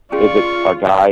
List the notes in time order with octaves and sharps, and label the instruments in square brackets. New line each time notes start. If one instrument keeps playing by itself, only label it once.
[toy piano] C#4 G#4 [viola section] F4 [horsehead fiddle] D5 [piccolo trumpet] C#6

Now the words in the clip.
Is it a guy